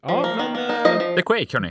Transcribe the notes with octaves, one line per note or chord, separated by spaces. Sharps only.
F3
A#3
D#3
A#3
D#4
F3 D#5
F3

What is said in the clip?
Ja, men... Uh, The Quake hörni.